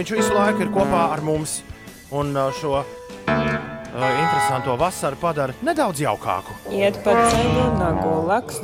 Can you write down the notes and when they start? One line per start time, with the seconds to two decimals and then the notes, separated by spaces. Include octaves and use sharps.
0.17 A#2 G#3 G4 A4 B4 E5 E6
0.75 C#3
2.49 B4
3.27 D2 A#3 E5 E6
4.01 G#4 E5 F#5 B5
4.51 C#4
7.06 A#3
7.43 D#3
7.90 F#2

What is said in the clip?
viņš visu laiku ir kopā ar mums. Un uh, šo interesanto vasaru padara nedaudz jaukāku. Iet pa ceļu, nagu laks,